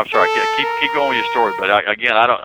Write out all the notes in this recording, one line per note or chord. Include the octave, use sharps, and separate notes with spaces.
A4
A#4